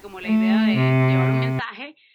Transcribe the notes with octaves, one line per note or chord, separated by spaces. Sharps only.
A3
C3